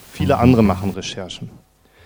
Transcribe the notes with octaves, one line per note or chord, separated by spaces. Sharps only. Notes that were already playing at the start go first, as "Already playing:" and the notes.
F#2
F2
F#2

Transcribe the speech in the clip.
Viele andere machen Recherchen.